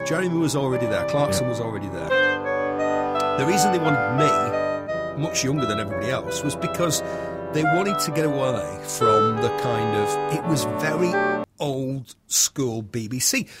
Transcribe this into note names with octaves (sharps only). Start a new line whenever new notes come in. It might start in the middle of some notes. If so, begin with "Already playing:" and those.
Already playing: C3 E3 G3 C#5
D5
G2 D3 G3 B3 D4 C5
C#5
D#5
E5
F#5
F5
E5
D#5
F2 C#3 E3 G3 D#5
D#5
E5
C#5
B4
B4
E5
D#5
D3 G3 B3 F5
E5
D5
A4
G#4
B2 F#3 A3 D4
G4